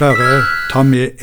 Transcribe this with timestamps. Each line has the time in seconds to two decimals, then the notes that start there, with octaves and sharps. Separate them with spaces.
0.10 B6
0.15 E6
0.20 G#6
0.25 F6
0.30 F#6